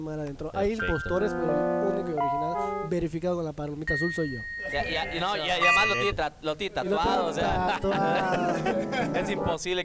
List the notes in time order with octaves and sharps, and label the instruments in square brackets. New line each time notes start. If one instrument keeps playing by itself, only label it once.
[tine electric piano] F6 G6
[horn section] F3 B3
[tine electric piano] D5
F5 B5
[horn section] G3 G#4
[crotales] A#6
D6 B6 D#7 F7
[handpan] G#3 C#4 D#4 F#4 G#4 A4
D3 D#3 F3 G#3 A3 B3
F#3 A3 A#3 C4 E4 G4
G#3 E4
D#3 F#3 C#4 D4
G4 G#4 A#4 B4 D5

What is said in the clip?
Mar Adentro. Hay impostores, pero el único y original verificado con la palomita azul soy yo. Ya, ya, y no, y, y además lo tiene, tra- lo tiene lo tatuado, o sea. tatuado. es imposible